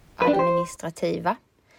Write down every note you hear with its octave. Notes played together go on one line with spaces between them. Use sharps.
B4
D4
G4
C5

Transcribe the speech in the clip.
administrativa.